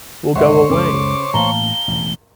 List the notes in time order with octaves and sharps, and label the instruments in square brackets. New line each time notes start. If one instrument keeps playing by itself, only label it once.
[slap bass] C#2 G2 B2 [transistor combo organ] C5 C#5 [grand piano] D#5 E5 F#5
[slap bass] C#2 F#2 [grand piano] C#3 A4 [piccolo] D6
[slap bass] A2 E3 A#3 [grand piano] F5 A5 A#5 [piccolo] G7
[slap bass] E1 A1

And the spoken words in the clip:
will go away.